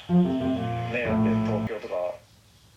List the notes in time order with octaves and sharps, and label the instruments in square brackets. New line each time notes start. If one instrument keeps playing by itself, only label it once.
[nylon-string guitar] F3
C3
C3
A#2
[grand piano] A#1 A2 A3